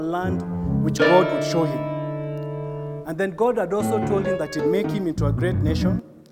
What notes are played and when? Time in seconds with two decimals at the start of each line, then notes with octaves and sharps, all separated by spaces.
0.22 F2
0.63 C#2
1.00 D3 D#4 E4 A#4 D5
3.80 A2
4.02 D2
4.24 C#5
4.59 A4
4.84 D#3
5.18 A1
5.37 B2
5.52 F1 G2
5.66 B1 E2 B3
5.81 D1 A#1 F#3 D4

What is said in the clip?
land which God would show him. And then God had also told him that he'd make him into a great nation